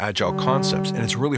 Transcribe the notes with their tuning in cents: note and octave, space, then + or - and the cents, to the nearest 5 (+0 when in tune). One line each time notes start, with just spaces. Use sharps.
D3 +0 G3 -45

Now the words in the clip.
agile concepts, and it's really